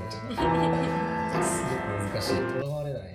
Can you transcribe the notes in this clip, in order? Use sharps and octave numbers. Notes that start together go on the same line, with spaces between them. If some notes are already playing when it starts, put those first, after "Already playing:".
Already playing: A2
E2 C3 E3 A#5
A5
A5
A5
A5
C2 C3 F3 A3 C4
A#2 G3 C4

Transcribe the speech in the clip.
になっちゃったすごく難しい。とらわれない。